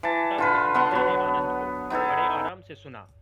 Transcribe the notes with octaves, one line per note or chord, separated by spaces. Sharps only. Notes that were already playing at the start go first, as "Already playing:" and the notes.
E3 A5
D3 F4 B4
B3 F#5 C6
F#3 B3
B3 D#4 G#4 A4